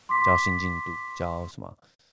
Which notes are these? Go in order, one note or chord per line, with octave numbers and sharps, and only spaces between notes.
C6 D6 B6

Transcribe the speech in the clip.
交新进度，交什么